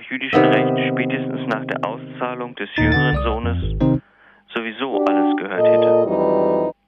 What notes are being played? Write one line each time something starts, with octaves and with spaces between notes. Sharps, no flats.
C3 D#3 B3 E5
D#2 A#2 D#4 A6
D3 F#5 A6
C2 D5 D#6
F2
G#1
C3 D#3 C4 D#4 C5
D4 F#4 G4
A#2 A4 D#5
F2 E3 F#3 G3 D#4 B4